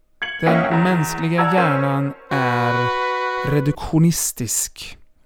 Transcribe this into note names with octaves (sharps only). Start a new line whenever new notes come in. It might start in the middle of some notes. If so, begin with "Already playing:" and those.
G#6 C#7 F#7
A#3 C#4 D#5 E5 F#5 G5
E2 A#5
D5 F#5 A5 A#5 E6 G#6
C#4 A#4 C5
F#4 B4